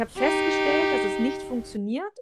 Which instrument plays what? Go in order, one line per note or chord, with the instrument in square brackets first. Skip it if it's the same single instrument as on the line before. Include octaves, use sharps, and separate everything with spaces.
[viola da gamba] D#4 G4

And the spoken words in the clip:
habe festgestellt, dass es nicht funktioniert